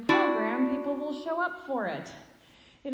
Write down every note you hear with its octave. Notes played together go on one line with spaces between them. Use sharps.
D4 E4 F#4 D5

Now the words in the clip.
program, people will show up for it. It